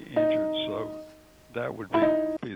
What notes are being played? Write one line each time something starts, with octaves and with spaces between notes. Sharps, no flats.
D#4
E4
D#4